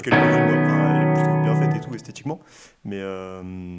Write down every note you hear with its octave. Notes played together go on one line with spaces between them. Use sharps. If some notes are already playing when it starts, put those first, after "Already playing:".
B2 D#3 F#3 A3 B3 C#4